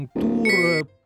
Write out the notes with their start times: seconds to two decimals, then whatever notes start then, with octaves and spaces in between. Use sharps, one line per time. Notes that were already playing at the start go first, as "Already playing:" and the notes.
0.15 D1
0.45 B2 B6 C#7